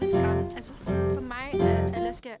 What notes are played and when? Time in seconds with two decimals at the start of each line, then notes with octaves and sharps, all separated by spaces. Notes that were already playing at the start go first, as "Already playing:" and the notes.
0.02 G4
0.13 F2 C3 G3 F4
0.86 F2 C3 G3
1.53 G4
1.59 F2 C3 G3 F4
1.96 F4